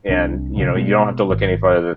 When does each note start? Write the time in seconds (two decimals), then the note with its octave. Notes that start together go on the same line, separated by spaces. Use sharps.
0.09 C2 C3 D4
0.56 B1 C#3
0.75 B2 G#3
1.30 G#1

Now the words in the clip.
and you know you don't have to look any further than